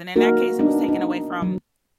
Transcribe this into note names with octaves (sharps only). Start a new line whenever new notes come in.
A#3 D#4 F#4 A#4
B3 D4 D#4
D#4
F#3